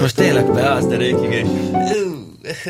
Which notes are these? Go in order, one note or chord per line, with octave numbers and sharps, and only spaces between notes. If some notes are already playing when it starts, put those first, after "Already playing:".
C3 F#3 B3 D4 A4
G4
G2 E3 A3 A4
C3 F#3 A3 C4
G2 F#3 B3 D4 A4
G2 D3 F#3 C4
F#3 C4 F#5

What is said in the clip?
most tényleg beállsz derékig, és...